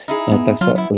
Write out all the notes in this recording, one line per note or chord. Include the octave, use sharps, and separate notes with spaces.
D#4 E4 G#4
B3
F#3 F4
B3 E4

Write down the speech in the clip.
e, tak, sa,